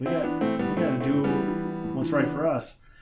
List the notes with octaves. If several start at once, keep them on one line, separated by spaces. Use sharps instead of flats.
E3 C4 E4
E3 B3 D4
A2 A3 C4
A2 G3 B3
A2 A3 C4
A2
A3 C4
A2
G3 B3
E3
E3
E3
A2
E3
E3 B3 D4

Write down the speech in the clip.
We got we got to do what's right for us.